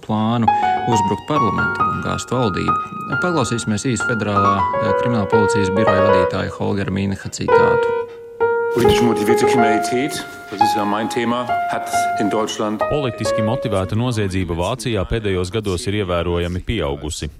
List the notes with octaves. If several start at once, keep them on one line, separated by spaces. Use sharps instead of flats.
G#5
F#5
F#5
A#5
C#6
F6
D#6
D#6
F6
F6
D#6
C#6
B5
C#5
B4
A#4
C#5
D#5
C#5
B4
B4
A#4
A#4
G#4
G#4
G#4
F5
G#5
F5
F5
D#5
C#5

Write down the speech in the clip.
plānu uzbrukt parlamentam un gāzt valdību. Paklausīsimies īsi federālā eh, krimināla policijas biroja vadītāja Holgera Mīneha citātu. Politiski motivierte kriminalitāte, tas ir ja mein Thema, hat in Deutschland. Politiski motivēta noziedzība Vācijā pēdējos gados ir ievērojami pieaugusi.